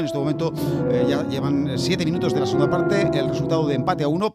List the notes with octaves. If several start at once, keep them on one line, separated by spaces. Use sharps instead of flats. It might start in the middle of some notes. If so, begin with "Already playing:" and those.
Already playing: E4
D#2 D3 F3
F2 C#3 F3 D4
C#4
B3
C4
G#2 F3 C#4
F2 C#3 F3
C2 A#2 F3
G#2 F3 F#4
G4
D#2 C#3 E3 F4
E4
F4
D2 C#3 F#3 E4
D2 C#3 E3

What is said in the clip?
En este momento eh, ya llevan siete minutos de la segunda parte, el resultado de empate a uno,